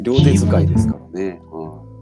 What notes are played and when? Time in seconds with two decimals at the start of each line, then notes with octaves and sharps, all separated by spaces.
0.18 F#2 D3 F3 D4
0.74 D1 G#2 A3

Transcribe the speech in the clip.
両手使いですからね。